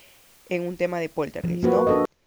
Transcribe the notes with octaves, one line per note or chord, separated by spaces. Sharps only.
F3
A#3 F#4 B4 C5
D4 A4 D#5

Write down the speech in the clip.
un tema de poltergeist, ¿no?